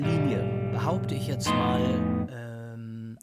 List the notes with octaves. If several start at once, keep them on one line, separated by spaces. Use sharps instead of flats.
B1 G#2 G3
F2 A2 B3 D#4 C6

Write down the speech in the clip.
Linie, behaupte ich jetzt mal, ähm,